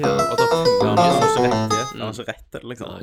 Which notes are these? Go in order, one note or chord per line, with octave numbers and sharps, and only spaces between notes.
C#2
E5
A#4
E3
B4
A1
F3
C#3
A4
B2
A2
G#4